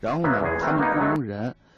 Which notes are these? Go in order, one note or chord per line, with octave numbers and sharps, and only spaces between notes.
F#3 A#3 B3 B4 C5 E5
E2 G#4
A3 C4 F#4 A#4 B4
A#3 B3 D#4
F#3 G#3 A3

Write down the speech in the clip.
然后呢，他们雇佣人，